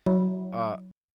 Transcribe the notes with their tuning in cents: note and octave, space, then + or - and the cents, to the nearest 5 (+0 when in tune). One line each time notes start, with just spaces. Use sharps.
F#3 +0 E4 -20